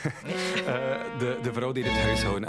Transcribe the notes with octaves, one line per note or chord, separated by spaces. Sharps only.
F#3 C5
A#3
B1 A2 A3 C#5 A5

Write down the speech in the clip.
Nee. uh, de, de vrouw deed het huishouden.